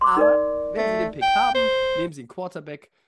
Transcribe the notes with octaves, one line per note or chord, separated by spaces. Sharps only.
C6 D6
D#4 A#4 D5
A3
G5
C5